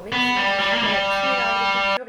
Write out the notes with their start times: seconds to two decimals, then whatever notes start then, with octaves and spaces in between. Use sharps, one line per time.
0.12 B3
0.36 G3
0.59 G3
0.73 A#3
0.83 G3